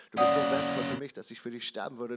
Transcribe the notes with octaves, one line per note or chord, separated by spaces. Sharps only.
A#3 C#4 D5 F#5 D#6